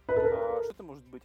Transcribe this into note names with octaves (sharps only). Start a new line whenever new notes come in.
B4
A4
A#4